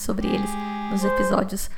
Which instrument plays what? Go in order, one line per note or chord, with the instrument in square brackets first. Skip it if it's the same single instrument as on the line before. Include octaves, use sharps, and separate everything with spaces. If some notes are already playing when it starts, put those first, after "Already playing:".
[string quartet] G#3 G4 G#4
[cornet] C5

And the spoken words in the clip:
sobre eles nos episódios